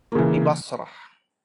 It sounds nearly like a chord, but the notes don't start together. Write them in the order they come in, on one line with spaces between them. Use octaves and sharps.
A#3 C#3 E3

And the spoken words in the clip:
di Basrah.